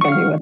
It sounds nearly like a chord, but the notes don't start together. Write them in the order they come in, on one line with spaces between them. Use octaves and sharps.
C#6 F#5 F5 F6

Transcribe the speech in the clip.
could do with